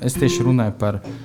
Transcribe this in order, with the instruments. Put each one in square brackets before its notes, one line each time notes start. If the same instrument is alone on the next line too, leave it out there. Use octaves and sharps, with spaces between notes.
[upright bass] F3 [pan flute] F4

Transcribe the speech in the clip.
Es tieši runāju par,